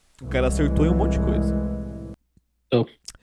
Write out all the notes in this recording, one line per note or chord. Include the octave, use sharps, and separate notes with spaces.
C2 A2 E3 G#3